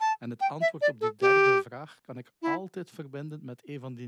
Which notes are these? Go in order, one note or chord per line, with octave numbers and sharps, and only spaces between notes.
A5
G5
E5
D5
A4
G4
E4